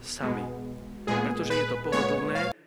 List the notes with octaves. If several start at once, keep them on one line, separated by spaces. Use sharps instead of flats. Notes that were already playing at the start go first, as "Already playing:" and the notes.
Already playing: B2
B2 G#3 B3
A#2 G#3 B3 G#4
B4
A#2 G#3 B3 C#5
F5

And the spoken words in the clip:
sami. Pretože je to pohodlné